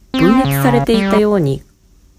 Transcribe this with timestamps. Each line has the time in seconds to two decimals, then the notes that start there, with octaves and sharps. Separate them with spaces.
0.14 C4
0.45 C#3
0.94 G3